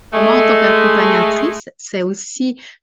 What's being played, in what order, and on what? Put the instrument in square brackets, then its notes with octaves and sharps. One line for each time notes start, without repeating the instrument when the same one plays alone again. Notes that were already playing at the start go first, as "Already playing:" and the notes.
[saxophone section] G#3 A3